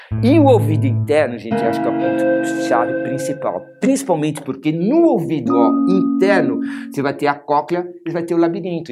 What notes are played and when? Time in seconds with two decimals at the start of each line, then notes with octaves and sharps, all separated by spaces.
0.12 A2
1.51 C#3 E3 A#3
2.00 C5
5.46 A#3 C#4 D#6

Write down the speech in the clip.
E o ouvido interno, gente, acho que é o ponto-chave principal. Principalmente porque no ouvido ó, interno você vai ter a cóclea e vai ter o labirinto.